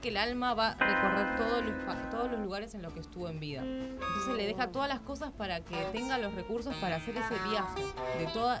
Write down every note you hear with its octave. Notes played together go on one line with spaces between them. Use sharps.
C4 D#4 F4 B4 C5
C4
C#5 D#6
F#3
A#4
D#3
A3
F#3
G4
B2
E4